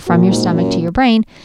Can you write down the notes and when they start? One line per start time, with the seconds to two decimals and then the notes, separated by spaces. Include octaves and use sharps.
0.06 A#2 A#3 F#4
0.31 G#2
0.55 F#2